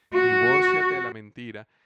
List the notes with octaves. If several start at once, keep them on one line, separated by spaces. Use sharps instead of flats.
F#4